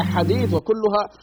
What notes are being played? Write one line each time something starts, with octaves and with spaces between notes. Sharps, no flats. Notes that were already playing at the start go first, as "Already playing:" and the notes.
Already playing: G2 F3
G4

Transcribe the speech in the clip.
أحاديث وكلها